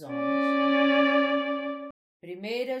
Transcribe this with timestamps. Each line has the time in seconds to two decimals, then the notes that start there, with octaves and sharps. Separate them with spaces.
0.10 C#4 D5